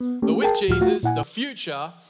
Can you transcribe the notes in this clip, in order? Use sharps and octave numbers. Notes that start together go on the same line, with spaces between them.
B3
A3 A#3 C#4 G4
G#4 A#4 G5 A5
C#2 A2 F3 F4 F#4 F6
A3 F4 F#4
A#2 E4 F#5 G#5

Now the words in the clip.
But with Jesus, the future